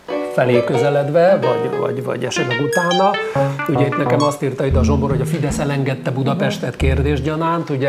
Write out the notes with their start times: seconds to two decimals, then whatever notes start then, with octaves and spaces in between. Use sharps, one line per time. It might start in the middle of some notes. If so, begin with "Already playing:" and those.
0.08 D4 F#4 B4
0.52 A4 B4 D5
0.74 A#4 F#5
1.28 G#3
1.42 D#4 F#4 A#4
1.73 G#4
2.36 F4
2.51 A#4
2.73 G#6
2.91 G5
3.14 A4
3.35 C#3
3.59 D4
3.75 B2
3.92 D4
4.06 B2
4.20 C#6
4.71 E2 A3
5.10 D#3
5.49 E3 B3
6.81 D#2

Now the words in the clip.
felé közeledve, vagy, vagy, vagy esetleg utána. Ugye itt nekem azt írta ide a Zsombor, hogy a Fidesz elengedte Budapestet kérdésgyanánt, ugye